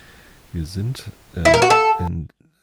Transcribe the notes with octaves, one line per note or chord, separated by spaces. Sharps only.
E4
A#4
F#4
A4